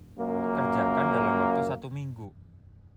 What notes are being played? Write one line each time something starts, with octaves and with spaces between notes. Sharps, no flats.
C#2 F#2 A#3